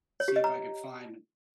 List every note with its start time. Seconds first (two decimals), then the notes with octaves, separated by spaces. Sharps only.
0.20 C#5
0.28 G4
0.36 D#5
0.44 A#5